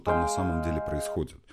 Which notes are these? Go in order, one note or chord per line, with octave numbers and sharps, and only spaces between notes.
G#3 F5 G5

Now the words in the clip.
там на самом деле происходит.